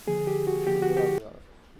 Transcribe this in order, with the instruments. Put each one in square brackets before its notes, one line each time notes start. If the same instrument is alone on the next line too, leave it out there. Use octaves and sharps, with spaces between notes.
[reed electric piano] D3 F3 A#3 G#4
G4
F#4
D3 F3 A#3 G4
F#4
G4